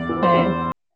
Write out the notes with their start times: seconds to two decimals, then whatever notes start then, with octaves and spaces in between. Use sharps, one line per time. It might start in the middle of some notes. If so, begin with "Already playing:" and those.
Already playing: E2 D5
0.09 E3
0.23 C5
0.36 E2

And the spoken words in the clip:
É. Simples.